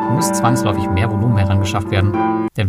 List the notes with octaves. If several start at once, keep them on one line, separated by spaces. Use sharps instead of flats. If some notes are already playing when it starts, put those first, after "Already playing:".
Already playing: A2 G3 A5
G3
A2
G3
A2
G3
A2
F3
A2 G5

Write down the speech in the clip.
muss zwangsläufig mehr Volumen herangeschafft werden, denn